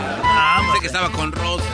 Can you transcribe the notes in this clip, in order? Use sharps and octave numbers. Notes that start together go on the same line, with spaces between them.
B5
C6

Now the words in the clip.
Ah, Pensé que estaba con Ross.